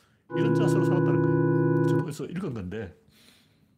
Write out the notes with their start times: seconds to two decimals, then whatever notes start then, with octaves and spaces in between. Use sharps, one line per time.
0.31 B2 D#3 C#4 E4 F4 B4